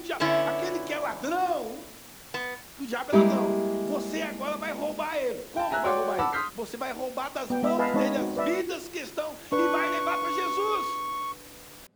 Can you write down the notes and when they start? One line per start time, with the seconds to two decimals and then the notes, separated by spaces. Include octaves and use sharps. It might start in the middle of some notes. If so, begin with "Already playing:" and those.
0.20 D3 B3 C#4 E4
2.34 B3
3.12 G3 G#3 A#3 E4 G4
5.56 G5 A5
5.71 E5 G#5 A#5 E6 F#6
5.84 F#4 C#5 D5 G5 C6 D6
6.18 F#5 A5 B5 D6 E6
6.32 C6 D#6 F6 G6 B6 C7
7.50 B3 G5
7.62 G#3 B3 E5
7.79 B4 D#5 F5 G#5 A5
7.94 G#3 C4 D#4 C#5 D#5 A5
8.18 D#4 F#4
8.36 B4 D5 E5
9.52 D4 B4 C#6